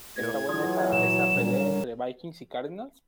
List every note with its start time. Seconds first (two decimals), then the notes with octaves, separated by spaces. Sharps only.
0.16 A2 G#6
0.49 E3 F#3 F4 G#4
0.92 A#2 E7
1.36 D3 G3 C#4 A#4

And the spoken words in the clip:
Está buena esa, esa pelea entre Vikings y Cardinals.